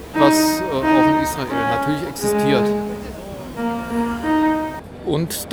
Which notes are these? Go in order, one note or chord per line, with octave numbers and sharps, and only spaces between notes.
D#4
D#4
C#4
G#3
A#3
A#3
D#4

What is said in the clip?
was äh, auch in Israel natürlich existiert. Und